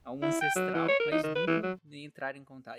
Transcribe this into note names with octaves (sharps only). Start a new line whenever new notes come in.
E4
G5
F#3
E3
C#5
A#4
D#4
D#3
B4
E3
F#3